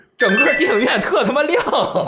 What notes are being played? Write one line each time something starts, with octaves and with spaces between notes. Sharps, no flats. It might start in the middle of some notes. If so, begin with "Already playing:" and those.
A6
G6
E7
B6